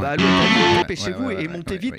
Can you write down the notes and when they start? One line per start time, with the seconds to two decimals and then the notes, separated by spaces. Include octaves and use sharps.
0.18 F#2
0.42 A3
0.56 F4 A4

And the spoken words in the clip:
Baalou est à vivre, Ouais, dépêchez-vous ouais, et montez vite.